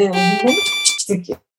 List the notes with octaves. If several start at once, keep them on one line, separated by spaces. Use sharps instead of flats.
G4
D6